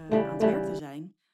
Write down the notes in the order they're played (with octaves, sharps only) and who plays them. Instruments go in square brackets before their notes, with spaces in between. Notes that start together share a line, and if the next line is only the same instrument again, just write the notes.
[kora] C#3 E3 G3 [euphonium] A3
[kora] C#3 E3 G3 [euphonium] A3